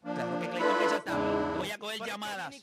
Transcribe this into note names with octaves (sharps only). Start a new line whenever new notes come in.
F3 A#3 D4
D4 E4 F4 A4 B4 B5
E2 G#2 C#3 G#3 D4 E4